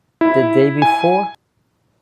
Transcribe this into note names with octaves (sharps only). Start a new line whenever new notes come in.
E4
G#5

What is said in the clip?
The day before?